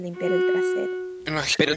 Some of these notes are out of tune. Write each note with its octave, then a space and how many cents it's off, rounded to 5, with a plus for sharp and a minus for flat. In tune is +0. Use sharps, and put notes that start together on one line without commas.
F#4 -15